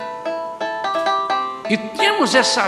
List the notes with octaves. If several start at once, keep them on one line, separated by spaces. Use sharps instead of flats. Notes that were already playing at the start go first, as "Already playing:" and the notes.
Already playing: A3 B4
E4
E4 A4
G4
E4
G4
C4 G4
A3
E3 A4
E3 A4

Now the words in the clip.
e temos essa